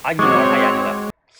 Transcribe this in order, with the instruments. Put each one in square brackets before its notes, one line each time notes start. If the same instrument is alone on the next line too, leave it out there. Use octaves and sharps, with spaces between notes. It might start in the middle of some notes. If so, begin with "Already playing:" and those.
[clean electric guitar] G#3 F#4 [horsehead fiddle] C4 C#5 [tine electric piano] C#6 D6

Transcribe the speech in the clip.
啊，疫苗他研究的，